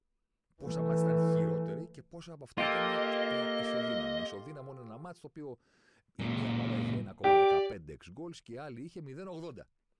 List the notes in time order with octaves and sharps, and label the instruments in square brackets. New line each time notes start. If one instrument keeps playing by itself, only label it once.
[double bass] E3 A3
[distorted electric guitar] A#3 [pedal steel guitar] F4 G4 A4 [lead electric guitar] D#5
[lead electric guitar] F#2 A#2
[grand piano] G4 [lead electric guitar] D5